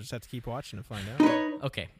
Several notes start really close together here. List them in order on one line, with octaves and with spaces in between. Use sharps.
D#4 B4 C#5